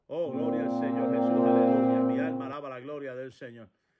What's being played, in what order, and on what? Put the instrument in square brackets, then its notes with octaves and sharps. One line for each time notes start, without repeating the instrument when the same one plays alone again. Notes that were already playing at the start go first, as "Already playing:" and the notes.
[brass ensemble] A#2 C4